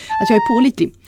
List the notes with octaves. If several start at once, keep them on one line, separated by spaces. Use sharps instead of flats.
A5
A#5